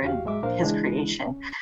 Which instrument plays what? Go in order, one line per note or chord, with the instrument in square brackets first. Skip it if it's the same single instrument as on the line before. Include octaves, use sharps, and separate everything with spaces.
[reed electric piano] E2 F#4 G4 F5
G#2 F#3 G#3 E5 D6
C#2 A#2 D4 A#4 C5 F5
C#3 E3 G#3 D4 E4
C#4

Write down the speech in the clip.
and his creation.